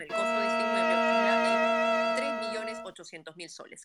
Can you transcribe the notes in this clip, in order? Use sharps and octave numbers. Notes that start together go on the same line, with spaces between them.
A#3 E5